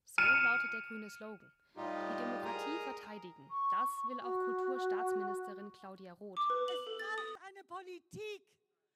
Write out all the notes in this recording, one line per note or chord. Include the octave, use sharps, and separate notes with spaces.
F6 C#7 D#7 E7
A2 G3 D#4 F4 G4
G#4 A#4 A#5 D#6
C#6
F#4
D6
B4
F#7
A4
A6
D#6